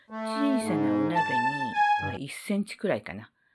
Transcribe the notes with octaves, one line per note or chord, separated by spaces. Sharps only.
A3
G#2
A5
G#5
G2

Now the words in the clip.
小さなお鍋に、まあ1センチくらいかな、